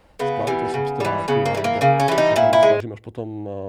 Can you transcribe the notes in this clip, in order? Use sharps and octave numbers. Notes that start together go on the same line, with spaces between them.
C#3 B3
E3 G3
C#3
E3 G3
C#3 B3
A#3
E3 G3
A#3
C#3 A#3
C#4
E3 G3
D#4
A#2 E4
E4
G#3